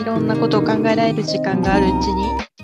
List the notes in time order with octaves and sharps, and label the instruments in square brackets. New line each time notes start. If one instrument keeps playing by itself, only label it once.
[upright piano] C3 [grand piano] D#3
[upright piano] D4
[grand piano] D3
[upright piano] B2 [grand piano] D#3
[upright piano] C4
D#3
C4
[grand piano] G3
[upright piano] B2 [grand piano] F3
[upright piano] D#4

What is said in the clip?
いろんなことを考えられる時間があるうち